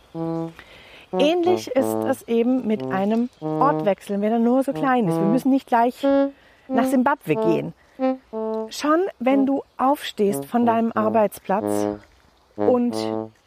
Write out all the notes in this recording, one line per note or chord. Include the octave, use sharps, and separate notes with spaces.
E3
F#3
A2
A2
C3
D#3
D#3
E3
C#4
C4
A3
C4
A3
G#3
C#3
A2
A2
G#2
G#2
A2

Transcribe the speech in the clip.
Ähnlich ist es eben mit einem Ort wechseln, wenn er nur so klein ist. Wir müssen nicht gleich nach Simbabwe gehen. Schon wenn du aufstehst von deinem Arbeitsplatz und